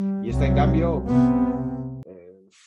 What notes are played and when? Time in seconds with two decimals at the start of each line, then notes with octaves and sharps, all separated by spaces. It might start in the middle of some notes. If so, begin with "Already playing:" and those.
Already playing: G3
0.30 C2 C3 F#3
1.08 C3 B3